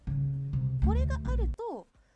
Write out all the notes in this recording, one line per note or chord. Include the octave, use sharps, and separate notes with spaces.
C#3
C3
D2 A3
A#1